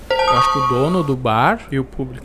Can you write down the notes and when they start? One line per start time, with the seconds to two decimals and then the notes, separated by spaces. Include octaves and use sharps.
0.10 C5
0.19 A5
0.28 D#6
0.36 C#6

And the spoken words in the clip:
eu acho que o dono do bar E o público.